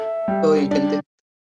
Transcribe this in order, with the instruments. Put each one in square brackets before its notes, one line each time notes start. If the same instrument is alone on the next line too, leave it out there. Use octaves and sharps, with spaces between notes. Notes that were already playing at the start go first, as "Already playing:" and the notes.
Already playing: [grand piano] A4 [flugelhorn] E5
[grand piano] G3
[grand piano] D4 [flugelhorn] D5